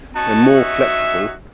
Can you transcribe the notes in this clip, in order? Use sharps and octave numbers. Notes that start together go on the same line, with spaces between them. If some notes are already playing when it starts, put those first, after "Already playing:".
C#4 D#4 F#4 A5
E5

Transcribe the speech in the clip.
they're more flexible,